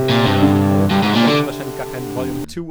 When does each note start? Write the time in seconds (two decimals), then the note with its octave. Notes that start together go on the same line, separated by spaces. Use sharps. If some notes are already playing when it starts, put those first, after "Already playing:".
Already playing: C3
0.09 A#2
0.26 G2
0.42 D3
0.91 G2
1.03 G#2
1.15 A#2
1.27 D3